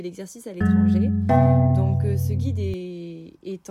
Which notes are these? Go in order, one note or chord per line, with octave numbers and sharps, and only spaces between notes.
F#2 F#3 G#3
C3 B3 E5 G5